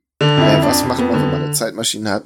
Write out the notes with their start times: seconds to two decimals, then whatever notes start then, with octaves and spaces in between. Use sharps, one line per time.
0.21 D3 D4
0.37 F2 E4
0.52 F2
0.63 D4
0.68 F2
0.83 F2
0.98 F2 B3
1.14 D3 B3